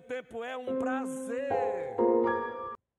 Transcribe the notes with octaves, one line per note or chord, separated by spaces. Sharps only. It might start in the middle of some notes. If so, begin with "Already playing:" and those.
C4
G#4 B4 C5 F5 G5 G#5
A#3 B3 F4 G#4 C5 A#5
A#5 D6 G#6